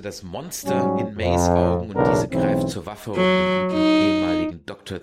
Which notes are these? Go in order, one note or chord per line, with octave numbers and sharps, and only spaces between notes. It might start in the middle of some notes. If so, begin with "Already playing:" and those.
G#2 F#3 G3 C#4
F2
B1 E2 C#3 B3 D4 A#4
B1 G#2 E3 C4
F#3
D#4